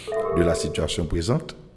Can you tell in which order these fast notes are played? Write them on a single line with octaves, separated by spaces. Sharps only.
A4 E5 F#4 A#4 G4